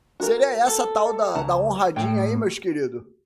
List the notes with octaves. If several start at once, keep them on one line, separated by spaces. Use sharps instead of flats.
F#4 A#4
A4
C#2 F#5 A5 A#5
A2 G5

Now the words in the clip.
Seria essa tal da, da honradinha aí, meus queridos?